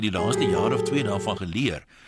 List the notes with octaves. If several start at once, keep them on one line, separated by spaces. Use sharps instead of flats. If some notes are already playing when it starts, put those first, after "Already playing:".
A2 F#3 G#4
G4
G#4
A4